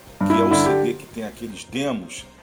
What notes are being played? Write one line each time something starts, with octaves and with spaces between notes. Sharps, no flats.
G2
E4
D3 E4
G4